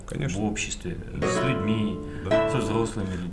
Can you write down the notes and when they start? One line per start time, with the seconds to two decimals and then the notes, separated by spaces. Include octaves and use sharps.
1.22 F#3 C#5 D#5
1.35 D3 E4 F4
2.31 A2 D3 E4 E5